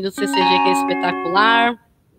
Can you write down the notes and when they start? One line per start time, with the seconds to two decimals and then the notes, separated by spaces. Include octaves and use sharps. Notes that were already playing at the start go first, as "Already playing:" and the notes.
0.18 C#4
0.34 A#5
0.41 F#4 G#5
0.65 C#4
0.88 F#4
1.12 F#4
1.36 C#4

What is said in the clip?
do CCG que é espetacular.